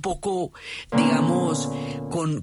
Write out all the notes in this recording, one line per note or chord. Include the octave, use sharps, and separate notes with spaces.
A#2 D3 A#3 B3 C#4